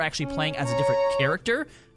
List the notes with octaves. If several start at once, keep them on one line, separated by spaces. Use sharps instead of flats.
C#4
C#5 A#5